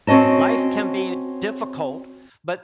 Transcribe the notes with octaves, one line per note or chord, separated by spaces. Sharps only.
C4 C#4 F#4 D#5 A5